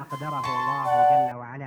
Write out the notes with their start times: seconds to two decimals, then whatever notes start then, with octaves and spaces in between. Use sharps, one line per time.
0.10 C6
0.44 A5 C#6
0.85 D5 F#5